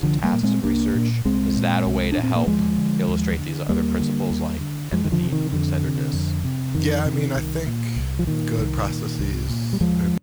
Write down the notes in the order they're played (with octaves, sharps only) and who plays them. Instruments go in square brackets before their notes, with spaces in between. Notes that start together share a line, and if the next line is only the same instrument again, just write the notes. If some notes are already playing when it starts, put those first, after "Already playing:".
[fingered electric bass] C2 D3 F3
G3 A#3
A#2
G#3 C4
C2 A#3 D4
A#2
C2 G#3 C4
A#2
C2
D4
A#2
C4
A#3
D#2 F3 G#3
D3
D#2
D3
D#2 G3 A#3
D3
D#2
D3
F2 F3 G#3
D#3
D3 F3
C3
D#3
F2 D3
C3
F2
C3
F2 D#3
C3
C2
A#2
C2
F3
A#2 D#3
C2
A#2
C2
A#2
G3
D#2 F3 G#3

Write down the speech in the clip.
and tasks of research is that a way to help illustrate these other principles like empathy and human centeredness? Yeah, I mean, I think good processes and